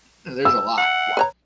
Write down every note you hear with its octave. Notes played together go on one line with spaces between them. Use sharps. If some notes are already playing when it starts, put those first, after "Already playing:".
E6
F#5
B4 C#5 A#5